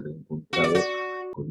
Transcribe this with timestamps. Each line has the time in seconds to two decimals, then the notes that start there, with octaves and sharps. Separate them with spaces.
0.53 F#4
0.64 D5
0.75 F#4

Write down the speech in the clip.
han encontrado con